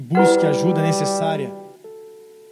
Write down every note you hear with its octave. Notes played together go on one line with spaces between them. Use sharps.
G3 E4 B4 F#5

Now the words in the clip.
busque a ajuda necessária